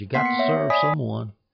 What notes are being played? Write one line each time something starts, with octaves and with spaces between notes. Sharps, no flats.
A#3 B3 F#5 C6 B6 C7
C#7
C#5 E5
D5 G#5 B5 D#6 B6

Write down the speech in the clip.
You got to serve someone.